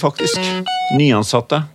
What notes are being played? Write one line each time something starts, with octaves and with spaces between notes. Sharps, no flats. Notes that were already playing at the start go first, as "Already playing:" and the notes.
A#4
F#3
F#5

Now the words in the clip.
faktisk. Nyansatte.